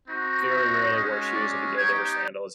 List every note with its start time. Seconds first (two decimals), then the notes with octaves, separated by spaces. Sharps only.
0.08 C4 D#4 F#4
0.50 E5
0.92 G#3 C#4 F#4 D#5
1.35 D5
1.78 B3 D#4 G4 C#5